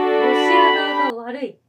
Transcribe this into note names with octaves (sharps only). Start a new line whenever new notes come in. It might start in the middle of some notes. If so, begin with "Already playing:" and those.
Already playing: D4 F#4 A4
B5
D4 G4